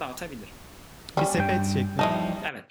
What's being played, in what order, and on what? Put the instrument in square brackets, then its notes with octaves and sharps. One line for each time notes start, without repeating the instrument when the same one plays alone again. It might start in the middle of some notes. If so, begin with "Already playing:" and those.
[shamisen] G3 C#4
[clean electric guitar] G2 G5
[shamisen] E3 D#5 A5 [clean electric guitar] F3 G3 D#4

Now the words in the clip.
dağıtabilirim. Bir sepet şeklinde. Evet